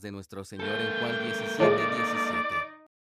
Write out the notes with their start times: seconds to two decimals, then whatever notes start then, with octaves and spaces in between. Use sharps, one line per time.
0.60 A#3 A4 G5
1.60 A2 F3 G#3 D#4 D5